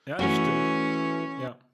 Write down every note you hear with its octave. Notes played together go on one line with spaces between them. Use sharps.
E3 A3 C#4 F#4